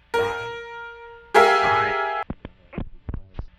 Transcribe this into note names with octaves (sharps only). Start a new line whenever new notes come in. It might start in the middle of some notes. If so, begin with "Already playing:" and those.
A#4
G4 G#4 A#4 E5 F5